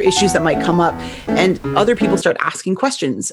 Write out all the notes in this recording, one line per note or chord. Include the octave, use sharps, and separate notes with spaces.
A5
E2 F#5
E5
E3 A3 C#4 F#5
A5
E2
E3 A3 C#4
C#3
E3 A3 C#4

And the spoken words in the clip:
issues that might come up and other people start asking questions.